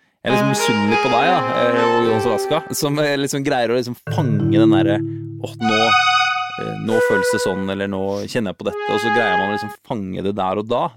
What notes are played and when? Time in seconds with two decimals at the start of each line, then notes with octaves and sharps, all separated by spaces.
0.28 G#3
0.58 A#4
0.90 G#4
1.23 C4
1.75 A4
2.05 G4
4.07 A2 D3 D#3
4.40 E4
5.59 F#5 D#6
6.89 B4
8.67 G#4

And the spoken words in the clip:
Jeg er liksom misunnelig på deg da, eh, og Jonas Alaska, som eh, liksom greier å liksom fange den derre Åh, nå, nå føles det sånn, eller nå kjenner jeg på dette, og så greier man å liksom fange det der og da.